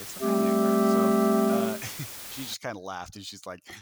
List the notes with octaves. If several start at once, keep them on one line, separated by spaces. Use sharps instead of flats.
G3 A3 C4 G4 E5